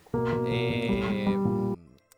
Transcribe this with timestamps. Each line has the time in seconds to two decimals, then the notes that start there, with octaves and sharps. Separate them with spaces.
0.13 B2 A#3
0.32 B2
0.51 B2
0.70 B2
0.89 G3
1.08 G3
1.26 G3
1.45 A#2